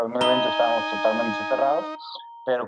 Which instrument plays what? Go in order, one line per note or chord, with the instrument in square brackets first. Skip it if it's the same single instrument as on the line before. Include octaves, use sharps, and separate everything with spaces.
[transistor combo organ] D#4 [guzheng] B4 D#5 E5 [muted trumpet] G#5 [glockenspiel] A#5 G7